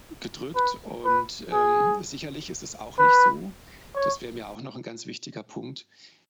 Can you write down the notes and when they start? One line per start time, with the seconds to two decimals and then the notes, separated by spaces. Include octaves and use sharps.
0.56 B4
1.05 B4
1.52 G#4
2.99 B4
3.95 C#5